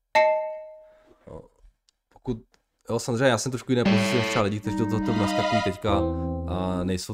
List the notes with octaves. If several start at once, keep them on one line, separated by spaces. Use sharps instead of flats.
D#5 A5 C7 C#7
G3 A4 C#5
G3 D#4
D#5 F5 B5
E2 E3 C4